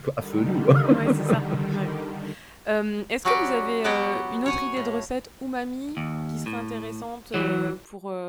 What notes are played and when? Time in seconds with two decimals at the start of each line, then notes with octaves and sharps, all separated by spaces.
0.14 D3 D#3 G3
3.25 F#3 C#4 F#4 G4 B4 D5
3.84 F#3 B3 F#4 G4 F#5
4.46 C#5 F#5 G#5
4.77 A2
5.97 D#2
6.46 A2
7.34 E3 F#3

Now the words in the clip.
à feu doux. Hein. Euh, est-ce que vous avez euh, une autre idée de recette umami qui serait intéressante pour,